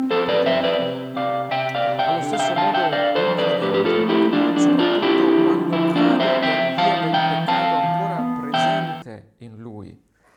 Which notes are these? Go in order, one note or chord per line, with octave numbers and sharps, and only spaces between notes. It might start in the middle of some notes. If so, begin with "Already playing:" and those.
Already playing: C4
F3 A4 C5
B4 D5
C4 C5 E5
B4 D5
C3
C3 D5 F5
C3 E5 G5
D5 F5
C3
E5 G5
D3
F5
E5 G5
D3 F5 A5
E5 G5
D3 D5 F5
A4 C5
F3
B4 D5
A3 G4 B4
G4
F4 A4
A3
E4 G4
F3 D4 F4
D4
C4
D4 F4
D3 E4 G4
F3
F3 E4
D4 F4
C4
C5 E5
C4 E5 G5
E3 F5 A5
E3 E5 G5
C4 F5 A5
E3
B3
E3 E5 G5